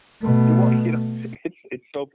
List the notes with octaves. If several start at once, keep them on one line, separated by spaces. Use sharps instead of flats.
B2 A3